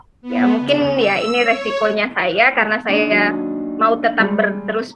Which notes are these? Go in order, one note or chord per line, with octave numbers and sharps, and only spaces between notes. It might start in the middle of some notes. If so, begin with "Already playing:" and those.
B3
C#3
E6
C#5
A#3 D4 D#4
F#3
G3 G#3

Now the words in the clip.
Ya mungkin ya ini resikonya saya karena saya mau tetap ber, terus